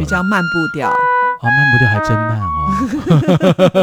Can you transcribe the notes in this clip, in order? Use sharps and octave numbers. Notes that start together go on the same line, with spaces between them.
F6
B4
G#5
D#4
C#6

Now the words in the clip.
比较慢步调，啊，慢步调还真慢哦。